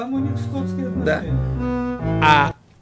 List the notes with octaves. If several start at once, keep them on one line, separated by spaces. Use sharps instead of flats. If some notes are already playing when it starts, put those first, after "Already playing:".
G2 A#2
F#3
E2
C2 C3
B3
A1 E3